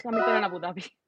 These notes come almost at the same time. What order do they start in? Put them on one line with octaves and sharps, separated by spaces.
E5 D#5 F#4 B5